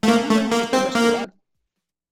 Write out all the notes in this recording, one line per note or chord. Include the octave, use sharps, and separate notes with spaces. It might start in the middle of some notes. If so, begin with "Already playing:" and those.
A3
A#3
A3
A#3
C4
A#3